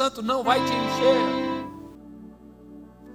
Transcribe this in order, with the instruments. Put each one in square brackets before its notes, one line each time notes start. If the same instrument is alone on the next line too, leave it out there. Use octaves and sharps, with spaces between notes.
[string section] G2 D3 E4 [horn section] C4